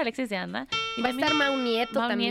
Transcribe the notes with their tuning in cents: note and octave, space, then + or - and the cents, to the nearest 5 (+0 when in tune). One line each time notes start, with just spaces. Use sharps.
A4 +40
A4 +45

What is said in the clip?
Alexis de Anda. Y Va a estar Mau Nieto Mau también.